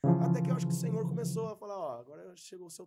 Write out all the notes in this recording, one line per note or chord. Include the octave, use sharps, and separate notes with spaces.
C#3 E3 F3